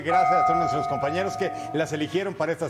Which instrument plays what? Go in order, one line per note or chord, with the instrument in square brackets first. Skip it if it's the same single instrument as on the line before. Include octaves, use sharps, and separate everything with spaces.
[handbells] F5 F#5 D#6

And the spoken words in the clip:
gracias a todos nuestros compañeros que las eligieron para esta